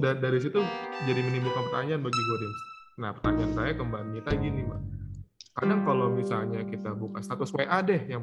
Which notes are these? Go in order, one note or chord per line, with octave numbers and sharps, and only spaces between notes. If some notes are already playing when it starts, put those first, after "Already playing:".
F6
A#3 B3 G4
A5
B4 B5
E6
A#1 D#4
F#1 G#2 D3
G3 F4 G4